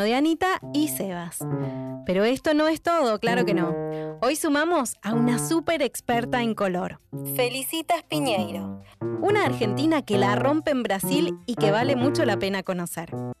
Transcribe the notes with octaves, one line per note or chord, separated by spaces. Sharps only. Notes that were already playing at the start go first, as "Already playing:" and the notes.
C3
D3
C#3
C3
F#3
F3
E3
D#3
D3
C#3
C#3
D3
A2
G#2
G2
A#2
A2
A#2
B2
B2
B2
F#3
F3
D3
D#3
A#2
B2
A#2
B2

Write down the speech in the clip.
de Anita y Sebas. Pero esto no es todo, claro que no. Hoy sumamos a una súper experta en color. Felicitas Piñeiro. Una argentina que la rompe en Brasil y que vale mucho la pena conocer.